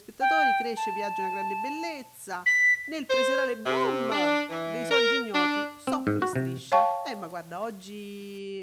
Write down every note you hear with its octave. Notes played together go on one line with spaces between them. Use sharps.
G5
A5
B6
C5
C3
D4
E3
A#4
D4
C4
G#2
F#4
C3
C#5 F5 G5 A5 C#6